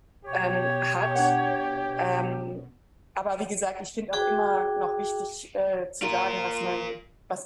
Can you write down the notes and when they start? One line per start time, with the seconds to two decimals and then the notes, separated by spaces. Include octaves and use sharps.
0.24 B2 G4 C#5
1.15 D4 F#5
4.13 F#4 G#4 G5 D6
6.02 F4 A#4